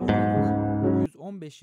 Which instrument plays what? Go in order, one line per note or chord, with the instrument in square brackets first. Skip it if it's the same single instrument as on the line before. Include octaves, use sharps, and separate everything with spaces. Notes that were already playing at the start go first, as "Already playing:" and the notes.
Already playing: [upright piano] E2 B2 F#3
[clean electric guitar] G#2
[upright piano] C#2 C#3 G#3
C#3 F#3 C#4 F#4